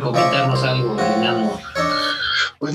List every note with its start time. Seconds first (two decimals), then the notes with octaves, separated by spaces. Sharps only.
0.14 C#3 F3 D#4 D5 E5 C#6
0.51 C2 C5
0.98 A2 F3 F#4
1.76 D4 D#4 A4 C#5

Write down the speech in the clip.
comentarnos algo el enano. Pues